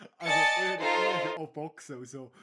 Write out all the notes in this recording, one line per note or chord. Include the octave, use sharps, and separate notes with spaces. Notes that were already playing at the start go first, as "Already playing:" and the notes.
D5 D#5 G#5 A5 A6 C#7
D#4 F4 A4 C5